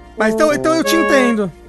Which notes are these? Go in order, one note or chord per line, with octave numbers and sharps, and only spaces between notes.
A3
C3
G#3 C#5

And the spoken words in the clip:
Mas então, então eu te entendo.